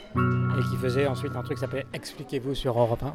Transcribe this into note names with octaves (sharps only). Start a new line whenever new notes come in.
F#2 B2 F#3 C#6 E6 F6